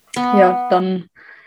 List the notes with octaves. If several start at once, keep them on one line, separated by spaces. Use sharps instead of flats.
B3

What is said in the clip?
ja, dann